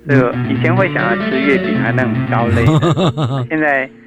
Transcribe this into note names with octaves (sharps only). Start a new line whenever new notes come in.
C3
B2
A2
B2
D3
F#3
G3
A3
A3
G3
F#3
A3
C3
B2
A2
C3
B2
A2
B2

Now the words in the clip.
这个以前会想要吃月饼啊那种糕类的， 现在